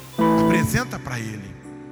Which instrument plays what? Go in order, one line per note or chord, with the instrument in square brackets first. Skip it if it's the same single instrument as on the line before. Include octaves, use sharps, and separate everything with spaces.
[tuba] E3 [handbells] A3 B5